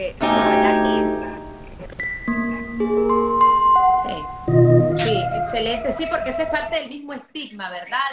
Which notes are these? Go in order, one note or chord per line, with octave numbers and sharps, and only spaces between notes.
D2 A3 D#4 G4 G#5
B6
A#3
G#4
A#4
C6
C6
F#5
B2 D#3 F4 D#5
F5
E5